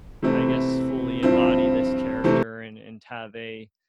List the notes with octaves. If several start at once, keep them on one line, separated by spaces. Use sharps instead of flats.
C3 E3 A3 C4 E4
G2 F3 C4 E4
C3 E3 A3 C4